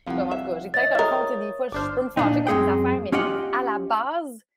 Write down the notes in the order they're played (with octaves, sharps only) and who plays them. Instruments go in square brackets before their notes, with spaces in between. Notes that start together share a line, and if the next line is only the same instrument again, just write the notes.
[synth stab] C2 F2 F3 [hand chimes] F5 F#5
[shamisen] E5
[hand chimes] C#5 D#5 E5 [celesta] A6
[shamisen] E4 A#4 [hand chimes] C#5 D#6
[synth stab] G1 D4 C5 [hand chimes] D6 F6
[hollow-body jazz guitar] A#2 D4 D#4
F#2 G#3 C4 G#4 F#5 G5
C#4 F4 G4 D#5 F#5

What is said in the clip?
Comme, en tout cas, j'ai peut-être un fond, tu sais, des fois, je peux me fâcher contre des affaires, mais à la base,